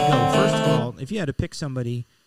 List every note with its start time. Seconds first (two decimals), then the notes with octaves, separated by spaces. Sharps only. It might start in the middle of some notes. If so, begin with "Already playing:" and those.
Already playing: D3 F#3
0.13 C4
0.33 C3 D#3 A3
0.53 A3
0.64 D#3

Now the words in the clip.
you go. First of all, if you had to pick somebody